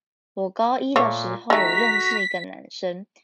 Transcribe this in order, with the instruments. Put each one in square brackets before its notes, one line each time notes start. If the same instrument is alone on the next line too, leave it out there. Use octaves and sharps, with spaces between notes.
[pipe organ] A#2 [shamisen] A3 A#3 C#5
[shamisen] D#3 A3 [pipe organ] F#4 A#5 [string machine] B6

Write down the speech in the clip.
我高一的时候认识一个男生，